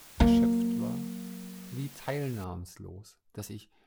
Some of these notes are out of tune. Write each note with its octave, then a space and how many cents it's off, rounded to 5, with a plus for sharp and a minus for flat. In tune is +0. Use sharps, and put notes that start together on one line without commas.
F#3 +0 A#3 +0